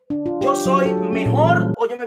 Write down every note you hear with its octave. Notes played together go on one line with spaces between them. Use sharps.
D4
F4
G4
F#3
A4
G#4
C#4
A#2
E3
G3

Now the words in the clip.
Yo soy mejor, óyeme